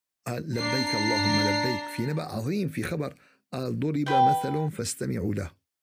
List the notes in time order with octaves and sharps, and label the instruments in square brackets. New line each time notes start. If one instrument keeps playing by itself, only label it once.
[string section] D4 A#5 C7
[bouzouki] B4 G5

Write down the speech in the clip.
قال لبيك اللهم لبيك. في نبأ عظيم في خبر قال ضرب مثل فاستمعوا له.